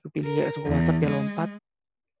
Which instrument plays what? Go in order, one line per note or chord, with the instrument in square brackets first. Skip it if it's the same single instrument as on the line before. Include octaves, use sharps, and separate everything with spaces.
[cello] A#4
E2
G#3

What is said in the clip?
Gue pilih langsung ke WhatsApp ya lompat.